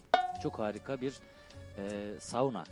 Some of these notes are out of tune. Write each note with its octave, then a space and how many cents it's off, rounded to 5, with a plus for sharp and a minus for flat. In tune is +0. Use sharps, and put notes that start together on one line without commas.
F#4 -45 F#5 +0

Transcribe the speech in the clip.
Çok harika bir e, sauna